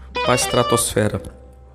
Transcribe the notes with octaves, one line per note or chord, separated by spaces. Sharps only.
B4
D#5
C#5
G4
D5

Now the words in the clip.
para a estratosfera.